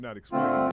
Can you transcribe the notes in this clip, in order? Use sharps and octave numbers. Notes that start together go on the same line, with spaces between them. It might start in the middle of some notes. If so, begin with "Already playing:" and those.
D3 A3 C4 F4